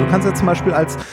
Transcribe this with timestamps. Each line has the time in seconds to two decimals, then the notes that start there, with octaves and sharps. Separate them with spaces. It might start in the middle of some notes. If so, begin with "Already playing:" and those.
Already playing: E2 C#3 F#3 C4 E4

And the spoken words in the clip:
Du kannst ja zum Beispiel als,